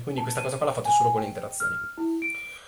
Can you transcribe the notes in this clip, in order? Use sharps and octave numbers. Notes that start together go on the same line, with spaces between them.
A5
D#7
G#5
G5
F6
E4
D7